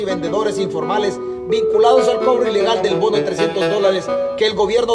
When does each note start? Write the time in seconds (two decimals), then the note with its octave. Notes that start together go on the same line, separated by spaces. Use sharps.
0.09 B3 D4
0.26 A3
0.34 G4
0.56 A3 G4
0.80 B3 B4
1.03 F#4
1.27 F#4
1.50 A4
1.74 A4
1.97 B3 E5
2.21 A3 F#4
2.43 A3 F#4
2.59 G3
2.67 F#4
2.75 F#3
2.90 E3 F#4
3.13 D3 E5
3.37 E3 E5
3.60 E3 E5
3.84 G3 D6
4.08 B3 C#5